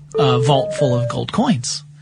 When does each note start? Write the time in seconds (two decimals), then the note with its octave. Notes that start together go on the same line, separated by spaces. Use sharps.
0.15 A4
0.55 D#5
0.78 D5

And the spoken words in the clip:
uh, vault full of gold coins,